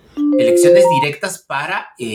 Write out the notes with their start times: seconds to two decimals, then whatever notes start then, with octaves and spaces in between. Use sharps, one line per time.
0.17 D4
0.32 C5
0.49 F4
0.63 C5
0.84 A#5